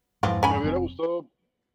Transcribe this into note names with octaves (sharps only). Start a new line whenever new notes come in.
F2 G#2 E3 F3 C4
C#4 G#5 B5
F1 A#2 C4